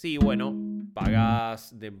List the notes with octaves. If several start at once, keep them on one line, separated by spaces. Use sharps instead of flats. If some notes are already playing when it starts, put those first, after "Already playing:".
G#3 E4
G#1 A2